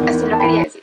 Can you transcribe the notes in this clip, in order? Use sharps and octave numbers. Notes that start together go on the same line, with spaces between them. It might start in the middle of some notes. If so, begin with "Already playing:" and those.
Already playing: E2 D#3
A5
E3 G5 B5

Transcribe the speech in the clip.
Así lo quería decir.